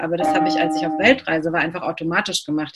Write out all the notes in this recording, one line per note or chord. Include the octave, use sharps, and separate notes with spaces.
D4 D#4 D#5 G5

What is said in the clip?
Aber das habe ich, als ich auf Weltreise war, einfach automatisch gemacht.